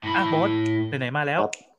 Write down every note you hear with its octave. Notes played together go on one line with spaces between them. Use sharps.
A2 B5